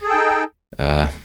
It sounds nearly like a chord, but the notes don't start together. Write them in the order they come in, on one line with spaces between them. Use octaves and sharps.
G#4 A4 G5 D#4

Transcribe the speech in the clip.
ää,